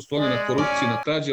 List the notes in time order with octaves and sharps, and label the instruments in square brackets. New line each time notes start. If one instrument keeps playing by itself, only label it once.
[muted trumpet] G#3 [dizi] D5
[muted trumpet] C#4 [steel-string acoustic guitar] D5 [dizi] G#5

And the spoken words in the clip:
su oni na korupciji, na krađi,